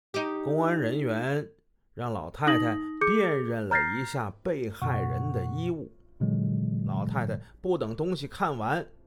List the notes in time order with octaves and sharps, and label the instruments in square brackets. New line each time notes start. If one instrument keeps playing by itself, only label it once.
[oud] D#4 G4
[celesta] D#4 D#6 A#6 F#7
G#4 D6 G6 C#7
A#5 F6 G6 A6 A#6 C7
[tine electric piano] F#2 B2 F#5 C#6
A#2 D3 E3 F#3 G#3